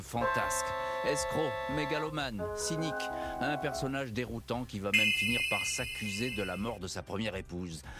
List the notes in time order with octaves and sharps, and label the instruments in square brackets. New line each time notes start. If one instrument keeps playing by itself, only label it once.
[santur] C5 [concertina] C#5 E5 A5
[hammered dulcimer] G#3
B4
C4
F#5
E4
F#5
F#4
E4
E5
[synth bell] C7 D#7 E7 F#7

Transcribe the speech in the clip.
fantasque. Escroc, mégalomane, cynique, un personnage déroutant qui va même finir par s'accuser de la mort de sa première épouse.